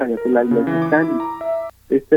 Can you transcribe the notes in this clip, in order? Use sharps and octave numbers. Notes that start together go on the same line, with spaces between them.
A#4
B3
C#3
E3
D6
E4
A#5
E5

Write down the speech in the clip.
Ayatollah Ali al-Sistani. Este